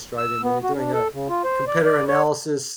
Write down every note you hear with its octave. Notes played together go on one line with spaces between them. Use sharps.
E6
B3
F#4
D4
A4
C#3
F4
C5
D5
D5
C#5